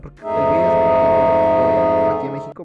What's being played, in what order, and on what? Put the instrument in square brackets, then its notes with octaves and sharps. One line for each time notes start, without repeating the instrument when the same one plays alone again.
[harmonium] F2 G#2 A3 D#4 G#4 E5